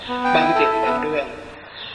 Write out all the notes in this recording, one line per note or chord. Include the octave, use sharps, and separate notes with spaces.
B3
G5
E4
A4
E5
B3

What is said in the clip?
บางสิ่งบางเรื่อง